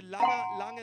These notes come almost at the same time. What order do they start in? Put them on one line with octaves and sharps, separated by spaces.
A#5 F#5 C6 G#5